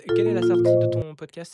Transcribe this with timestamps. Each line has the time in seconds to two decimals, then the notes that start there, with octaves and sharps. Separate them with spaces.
0.09 A#2 F4 A4
0.26 A#3
0.42 F3 F4
0.55 F4
0.59 A#2
0.65 C5 D#5
0.77 A2